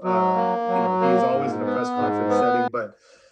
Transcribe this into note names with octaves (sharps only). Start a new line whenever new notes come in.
F#3
A#3
F#3
A#3
G#2
B3
G#2
B3